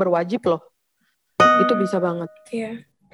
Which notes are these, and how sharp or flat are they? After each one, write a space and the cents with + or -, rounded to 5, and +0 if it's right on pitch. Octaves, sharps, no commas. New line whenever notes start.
D#5 +0 F#5 +0